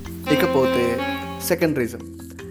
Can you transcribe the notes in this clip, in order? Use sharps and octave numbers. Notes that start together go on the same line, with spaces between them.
C4
C4
C#4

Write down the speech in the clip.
ఇకపోతే సెకండ్ రీజన్.